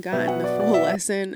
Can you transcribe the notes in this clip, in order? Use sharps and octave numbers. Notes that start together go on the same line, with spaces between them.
B2 F#3 B3 E5
F#5
D5
D5
E5